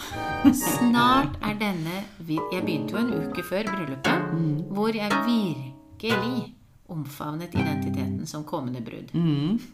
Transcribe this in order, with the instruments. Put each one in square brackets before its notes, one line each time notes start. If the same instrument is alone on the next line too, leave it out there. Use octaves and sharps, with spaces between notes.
[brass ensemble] A1 E2 B3 D#4 G5
F#2 B3 D4 G#4 C#5 A#5
A#2 E3 G#3 A#3 A5
[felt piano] G#4 A#4 D5 B5 D6
A2 D4 D#4 G#4
A#2 A#4 C6 F6
C#2 B3 C#4 G#4 G#5
D#6 G6
[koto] E4
D3 F3 G#3 F#4 C5 C#5
C#4 D#4 D#5 E5
B2 G#3 B4
[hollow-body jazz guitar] G2 C3 G5